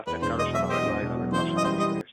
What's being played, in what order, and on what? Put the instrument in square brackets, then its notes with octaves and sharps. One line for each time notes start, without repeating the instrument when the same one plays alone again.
[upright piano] E2 [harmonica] B4
[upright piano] E1 [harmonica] C5
[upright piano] B2 [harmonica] D#5
[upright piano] F#3 [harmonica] E5
[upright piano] E2 [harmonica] G4 C5 D#5
[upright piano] E1
B2
F#3
[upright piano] E3 [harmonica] C5
[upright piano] F#2
[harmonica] D#5
[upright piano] G3 [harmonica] C5
[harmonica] D#5